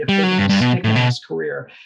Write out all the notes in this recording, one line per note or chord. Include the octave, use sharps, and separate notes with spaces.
G3
F#3
G2
G2
B2
A2
B2